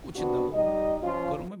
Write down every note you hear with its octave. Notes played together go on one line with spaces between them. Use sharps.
C3 B3 D4 F#4
G3 D#4 D#5
F3 C#4 F4